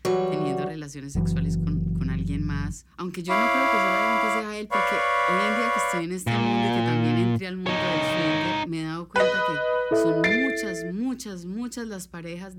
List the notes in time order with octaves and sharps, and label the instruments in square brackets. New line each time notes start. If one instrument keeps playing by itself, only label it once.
[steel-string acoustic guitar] E3 F#3 G3 F#4 C#5
[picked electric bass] F#1 F#2 E3
[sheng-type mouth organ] E4 C#5 F5 B5 D6
B4 C#5 D5 F5 B5 C#6
[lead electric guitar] A#2
D#4 C#5
[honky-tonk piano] B4 D#5
[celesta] E4 A4 E5
[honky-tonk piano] A6 C7 D7